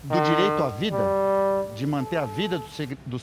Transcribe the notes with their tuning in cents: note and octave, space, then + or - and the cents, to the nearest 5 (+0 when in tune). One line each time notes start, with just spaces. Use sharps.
D#3 -45
G3 -5
A4 -30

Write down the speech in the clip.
do direito à vida, de manter a vida dos